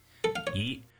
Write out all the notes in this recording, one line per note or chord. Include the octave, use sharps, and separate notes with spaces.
A4
F5
C#5